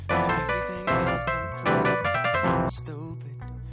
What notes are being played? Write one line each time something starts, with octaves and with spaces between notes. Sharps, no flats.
F2 E3 B3 B4 D5
A4 C5
B4 D5
F2 C3 E3 C5 E5
D5 F5
C5 E5
D2 C3 E3 G3 B4 D5
B4 D5
D5 F5
E5 G5
D5 F5
C5 E5
F2 C3 E3